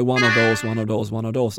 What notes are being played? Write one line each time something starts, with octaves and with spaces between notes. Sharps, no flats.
G#4
F#4
D4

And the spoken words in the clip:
one of those, one of those, one of those.